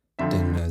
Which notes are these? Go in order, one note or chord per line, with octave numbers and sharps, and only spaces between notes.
F2 D3 F3 E5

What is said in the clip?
Denn äh,